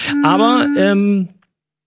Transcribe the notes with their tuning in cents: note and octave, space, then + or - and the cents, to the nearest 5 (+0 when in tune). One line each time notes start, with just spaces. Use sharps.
D4 -35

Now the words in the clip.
Aber ähm,